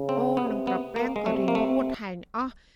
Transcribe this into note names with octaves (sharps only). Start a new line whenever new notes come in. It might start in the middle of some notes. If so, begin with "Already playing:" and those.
Already playing: C#3
C4
C3 B3
B3
A#3
G#3
C3 A3
A#3
A3